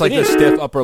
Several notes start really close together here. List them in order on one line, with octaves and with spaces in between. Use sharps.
G#4 A4 F#4 D#4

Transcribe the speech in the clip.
like the is. stiff upper